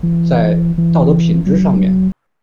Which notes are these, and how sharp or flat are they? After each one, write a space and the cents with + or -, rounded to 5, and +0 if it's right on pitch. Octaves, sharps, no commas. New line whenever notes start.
E3 +40
E3 +30
F#3 +20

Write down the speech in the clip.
在道德品质上面，